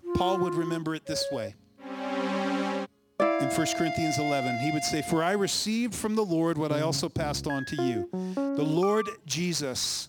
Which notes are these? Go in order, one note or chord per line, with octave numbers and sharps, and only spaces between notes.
F4
C#5
G3 C4 C#4
E4 D5 F5
C#3
C#2
G#6
F4
F#3
C#4
D6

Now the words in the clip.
Paul would remember it this way. In 1 Corinthians 11, he would say, For I received from the Lord what I also passed on to you. The Lord Jesus,